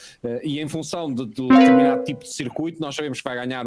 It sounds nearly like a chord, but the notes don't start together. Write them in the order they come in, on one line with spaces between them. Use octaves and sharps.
C4 C#5 F5 A#4 B4